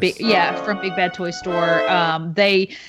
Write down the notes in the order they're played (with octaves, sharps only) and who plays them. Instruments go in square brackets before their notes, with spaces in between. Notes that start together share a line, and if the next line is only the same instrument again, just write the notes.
[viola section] D3 F3 C#4 D#5 F#5
F#5
D#4 A4 C5 E5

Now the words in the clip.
Big yeah from Big Bad Toy Store. Um, they